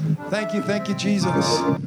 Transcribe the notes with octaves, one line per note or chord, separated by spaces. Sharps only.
F2 G3 D4
E5
C4
F2 A#3 C#4 D#4 F4 D6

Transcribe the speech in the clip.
Thank you, thank you, Jesus.